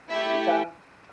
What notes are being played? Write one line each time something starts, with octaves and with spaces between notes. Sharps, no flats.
A3 E4 G4 E5